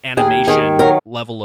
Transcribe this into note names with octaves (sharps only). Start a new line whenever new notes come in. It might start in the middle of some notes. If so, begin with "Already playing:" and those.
D#2 G#4
D#3 G#4
F#3 A#4